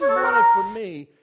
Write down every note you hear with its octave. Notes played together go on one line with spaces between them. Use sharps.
C#5
A4
F#4
A#4
A#5